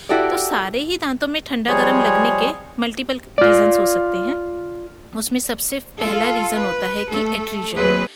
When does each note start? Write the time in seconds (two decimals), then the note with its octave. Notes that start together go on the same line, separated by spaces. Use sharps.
0.09 E4 F#4 G4 A4 D5
1.68 F3 G3 G#3 G#4 C#5
3.38 F4 D5
5.98 F4 A4
6.55 B4
7.10 A3 A4
7.75 D#2 F#3 C4 G#4 B4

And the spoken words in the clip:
तो सारे ही दांतों में ठंडा गर्म लगने के मल्टीपल रीजन हो सकते हैं। उसमें सबसे पहला रीजन होता है कि एट्रीजन